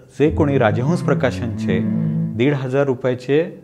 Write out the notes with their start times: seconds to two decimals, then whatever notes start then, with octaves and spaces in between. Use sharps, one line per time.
0.22 G#2
0.30 E2
0.38 F#2
0.55 C#3
0.71 D#3
0.87 C3 F#3
1.03 E3
1.20 F#2
1.53 A2
1.69 E3
1.85 F#3
1.95 E3
2.04 D#3
2.14 E3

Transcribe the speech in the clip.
जे कोणी राजहंस प्रकाशनचे दीड हजार रुपयाचे